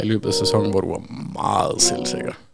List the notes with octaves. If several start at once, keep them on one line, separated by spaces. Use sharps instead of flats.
B2 F#3 B3 D4 A#4
B2 F#3 B3 F4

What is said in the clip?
i løbet af sæsonen, hvor du er meget selvsikker.